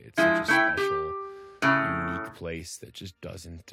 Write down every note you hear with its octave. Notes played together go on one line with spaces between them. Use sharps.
F3 G#3 E4
A3 E4 G5
G4
A2 C#3